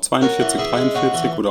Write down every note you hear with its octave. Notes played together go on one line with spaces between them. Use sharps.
C#4 F#4 A#4
E3
E4 G#4
G#3
C#4 F#4
E3